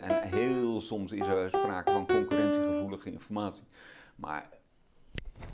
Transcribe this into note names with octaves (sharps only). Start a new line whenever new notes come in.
E4
F#4
G4
G4
G4
F#4
D4